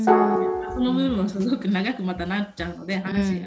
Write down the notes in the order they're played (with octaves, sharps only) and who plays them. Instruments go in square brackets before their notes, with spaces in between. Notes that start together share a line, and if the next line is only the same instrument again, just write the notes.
[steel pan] F#4 G#4 A4 F#5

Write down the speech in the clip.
けど、ね、その部分はすごく長くまたなっちゃうので話が。